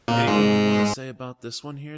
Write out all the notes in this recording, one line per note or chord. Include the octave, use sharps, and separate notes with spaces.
A#2 A#3
G#2 G#3